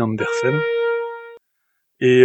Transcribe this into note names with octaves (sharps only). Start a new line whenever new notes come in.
A#4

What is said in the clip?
Anderson, et